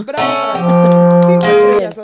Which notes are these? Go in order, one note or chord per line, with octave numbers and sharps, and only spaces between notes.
A3 C4 C#4
F3 G4
G#3 A#3